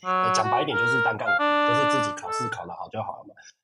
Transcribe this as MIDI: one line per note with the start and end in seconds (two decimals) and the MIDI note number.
0.05 0.42 54
0.43 0.63 66
0.72 1.10 70
1.27 1.38 77
1.39 2.17 62
2.25 2.49 69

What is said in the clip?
呃，讲白一点就是单干嘛，就是自己考试考得好就好了嘛，